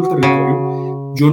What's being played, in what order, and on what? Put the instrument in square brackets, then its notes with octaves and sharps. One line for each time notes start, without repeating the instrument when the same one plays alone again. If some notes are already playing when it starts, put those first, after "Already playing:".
Already playing: [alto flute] F#4
[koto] C#3